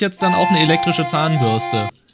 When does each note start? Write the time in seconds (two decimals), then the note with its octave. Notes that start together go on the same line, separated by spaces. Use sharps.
0.21 F4 A5
0.67 G5
0.90 F5
1.13 E5
1.36 G5
1.59 F4 G5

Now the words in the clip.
jetzt dann auch eine elektrische Zahnbürste